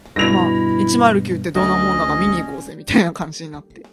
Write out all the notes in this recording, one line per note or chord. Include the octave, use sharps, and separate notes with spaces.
G2 B2 E4 A#6 F7
D2 C#4 D#5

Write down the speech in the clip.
まあ、109ってどんなもんだか見に行こうぜ、みたいな感じになって。